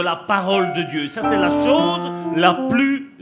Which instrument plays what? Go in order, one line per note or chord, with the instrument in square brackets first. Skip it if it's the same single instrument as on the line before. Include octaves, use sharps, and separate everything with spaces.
[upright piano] F5 F#5
[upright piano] F1 G5 E6 [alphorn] D4
[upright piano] F3 A5
[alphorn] E4
C4